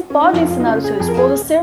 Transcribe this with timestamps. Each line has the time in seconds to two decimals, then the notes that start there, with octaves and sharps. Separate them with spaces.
0.10 C#4
0.22 D#4
0.33 F2 F4
0.50 F4
0.60 D#4
0.66 C#3 F4
0.84 G#4
1.00 F2 G#4
1.08 A#4
1.17 G#4